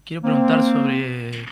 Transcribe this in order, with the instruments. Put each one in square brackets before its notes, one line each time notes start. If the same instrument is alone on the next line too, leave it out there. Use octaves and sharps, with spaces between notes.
[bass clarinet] A#3 [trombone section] C4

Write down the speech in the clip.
quiero preguntar sobre